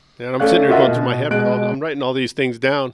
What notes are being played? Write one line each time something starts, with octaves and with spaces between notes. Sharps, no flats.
A3 C#4 D5 F5 F#6
F4 F#4 A#4 D#5 E5 F#5
B2
B2 G#3 F#6 D7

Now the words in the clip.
And I'm sitting there going through my head with all. I'm writing all these things down.